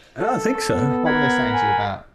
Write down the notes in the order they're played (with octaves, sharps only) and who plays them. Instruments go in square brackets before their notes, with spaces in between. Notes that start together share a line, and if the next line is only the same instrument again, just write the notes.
[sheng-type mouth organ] A4
[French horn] B3
[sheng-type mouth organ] A#4 F#5 B5 [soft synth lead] G#6
[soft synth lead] G#5